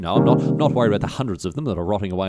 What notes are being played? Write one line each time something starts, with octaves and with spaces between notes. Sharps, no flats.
C3 D#3 G3 A#3 C#4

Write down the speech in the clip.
No, I'm not, I'm not worried about the hundreds of them that are rotting away